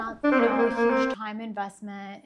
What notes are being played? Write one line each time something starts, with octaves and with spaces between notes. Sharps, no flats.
D4
C4
A#3
C4
A#3
A#3
C4